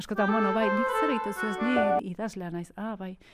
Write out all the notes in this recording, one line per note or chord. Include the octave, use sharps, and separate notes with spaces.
G4
A4
C5
B4
A4
F#4
D4
D5 F#5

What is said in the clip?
Askotan, bueno, bai, nik zer egitezu ez, ni idazlea naiz, ah, bai,